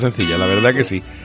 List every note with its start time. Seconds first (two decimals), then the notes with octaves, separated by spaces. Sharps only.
0.21 B3 F#4
0.73 F#2 D#3 F#4